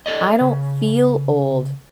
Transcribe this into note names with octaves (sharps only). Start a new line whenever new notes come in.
A4 D5 D#5
C#3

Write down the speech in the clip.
I don't feel old,